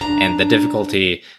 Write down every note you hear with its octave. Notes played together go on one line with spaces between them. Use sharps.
D4 A#5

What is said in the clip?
and the difficulty